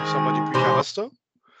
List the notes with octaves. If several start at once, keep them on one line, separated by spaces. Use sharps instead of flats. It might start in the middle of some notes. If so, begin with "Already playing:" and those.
Already playing: D#3 G#3 C4 G#4
C3 E3 G#3 C5